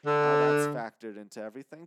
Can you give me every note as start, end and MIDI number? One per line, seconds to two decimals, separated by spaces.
0.06 0.74 50